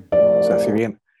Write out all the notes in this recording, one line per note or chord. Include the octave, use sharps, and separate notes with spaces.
C2 A#2 F3 A3 D5